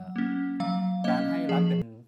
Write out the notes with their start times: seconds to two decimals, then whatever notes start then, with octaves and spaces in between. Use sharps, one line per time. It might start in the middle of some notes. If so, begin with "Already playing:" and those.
Already playing: F#3 F#5
0.16 A#3 C#4
0.60 F#3 F5
1.04 A#3 C#4 D#5
1.49 F3 G#4